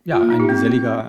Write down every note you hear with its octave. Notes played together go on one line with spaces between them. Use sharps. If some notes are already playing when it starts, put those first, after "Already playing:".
F4
A#3
D#4
G4
C4